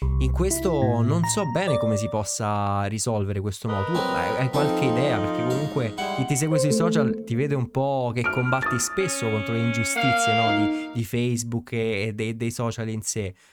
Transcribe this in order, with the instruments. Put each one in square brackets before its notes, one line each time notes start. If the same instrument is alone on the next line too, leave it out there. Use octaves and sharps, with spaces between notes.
[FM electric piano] C2
E4
A2
A#5
D5
[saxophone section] A#4 B4 D#5
[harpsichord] F#3 C4
[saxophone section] F3 D#4 [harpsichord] C4 A4
[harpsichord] G#2 F5
[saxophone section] G3 G#3 F#5 [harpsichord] E4
[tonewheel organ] C5
A3
[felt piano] F6 D7
D#6 A6
[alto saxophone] C#4
[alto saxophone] A#3 [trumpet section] F5
[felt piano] D#4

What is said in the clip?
in questo non so bene come si possa risolvere questo modo. Tu hai, qualche idea? Perché comunque chi ti segue sui social ti vede un po' che combatti spesso contro le ingiustizie no? di, di, Facebook e, e dei, dei, social in sé.